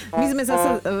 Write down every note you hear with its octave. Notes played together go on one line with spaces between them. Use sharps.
E3
F3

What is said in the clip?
my sme zase uh,